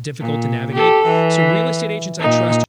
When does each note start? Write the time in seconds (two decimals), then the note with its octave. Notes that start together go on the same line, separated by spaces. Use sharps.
0.20 A#2
0.74 G4 A4
1.06 E3
2.20 A#2 D#4